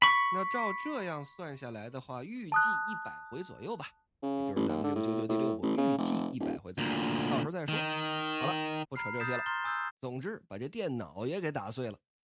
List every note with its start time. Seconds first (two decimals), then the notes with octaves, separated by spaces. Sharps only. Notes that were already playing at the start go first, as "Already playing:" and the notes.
0.02 B5 C#6
2.52 A5 D#6 F#6
4.22 C#3
4.56 A1
4.69 D#2
4.84 D3
4.95 A2
5.29 A2
5.62 A1
5.77 C#3
5.98 F1
6.40 D#1
6.78 D2 A#2
7.68 D#3
8.96 A#5 B5 F6 C7
9.20 D#6 G6 A6 B6 E7
9.34 A6
9.46 A#5 C6 F6 A6 G7
9.64 G#5 D#6 E6 G6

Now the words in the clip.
那照这样算下来的话，预计一百回左右吧。也就是咱们这个九九第六部预计一百回左右，到时候再说。好了，不扯这些了。总之，把这电脑也给打碎了，